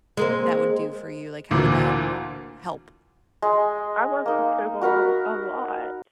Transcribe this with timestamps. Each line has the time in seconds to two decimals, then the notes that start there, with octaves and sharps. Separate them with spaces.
0.17 G#3 A#3 C4
1.51 D2 A#2 D3 E3
3.42 G#3
4.26 A#3 D#4
4.81 F#4 A#4 F#5 B5